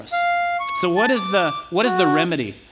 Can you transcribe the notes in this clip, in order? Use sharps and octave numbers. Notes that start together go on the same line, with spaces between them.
F5
C#6
A5
D6
F#4